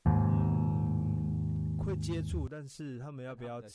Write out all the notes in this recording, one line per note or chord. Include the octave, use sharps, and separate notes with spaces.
D#2 G#2